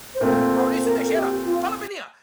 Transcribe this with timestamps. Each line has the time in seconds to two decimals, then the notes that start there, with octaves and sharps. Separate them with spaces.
0.15 C5
0.21 A#2 A3 C4 A#4
0.53 C5
0.84 A#4
1.05 A4
1.15 G4
1.45 F4